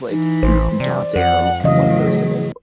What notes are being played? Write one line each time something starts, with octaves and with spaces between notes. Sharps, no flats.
E3 D#4
A1 C5
C3 D5
F2 F#5
A2 C#3 E3 F#3 D#5 F5
G#4